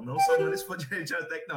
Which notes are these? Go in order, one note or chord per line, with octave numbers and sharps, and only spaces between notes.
G5
B4
G4